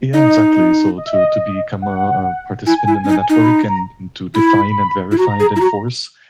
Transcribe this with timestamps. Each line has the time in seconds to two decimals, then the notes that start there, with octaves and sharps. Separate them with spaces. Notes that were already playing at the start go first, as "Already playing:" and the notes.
0.13 D#4 D#5
0.98 D#5
1.05 E5
1.13 D#5
1.82 F#5
2.67 E4 G#5
2.87 E4
3.04 C#4
3.08 D#4
3.29 D#4
3.41 B5
3.50 A#5
4.34 E4 B5
5.12 E4
5.18 F#4 A#5
5.40 G#4
5.56 E4
5.61 F#4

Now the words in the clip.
Yeah, exactly. So to to become a, a participant in the network and, and to define and verify and enforce